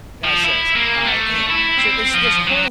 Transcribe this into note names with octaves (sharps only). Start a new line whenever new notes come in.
F3
E4
A#3
A3
E4
C4
F3
F#3